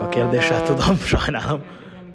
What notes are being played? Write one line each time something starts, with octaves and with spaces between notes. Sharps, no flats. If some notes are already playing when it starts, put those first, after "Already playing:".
Already playing: F3
E3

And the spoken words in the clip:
a kérdéssel, tudom, sajnálom.